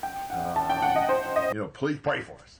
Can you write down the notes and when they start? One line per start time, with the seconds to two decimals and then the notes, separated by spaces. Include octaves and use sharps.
0.03 G5
0.30 F#5
0.56 A5
0.70 G5
0.82 F#5
0.96 D#5
1.09 C5
1.36 D#5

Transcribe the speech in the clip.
Um, you know, please pray for us.